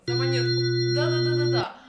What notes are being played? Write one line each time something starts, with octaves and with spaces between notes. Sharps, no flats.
B2 F4